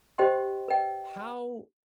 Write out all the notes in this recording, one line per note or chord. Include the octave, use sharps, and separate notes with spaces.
G4 C5 D#5 G5 C6
B4 D#5 G5